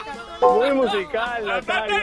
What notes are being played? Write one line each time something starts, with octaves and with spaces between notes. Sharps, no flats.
B4 F#5 A5 C6